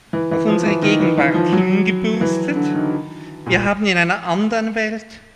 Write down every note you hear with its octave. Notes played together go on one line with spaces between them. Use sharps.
E3
E3
F3
E3
D#3
E3
E3
F3
F#3
E3
D3
D#3
A#2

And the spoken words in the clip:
auf unsere Gegenwart hingebürstet. Wir haben in einer anderen Welt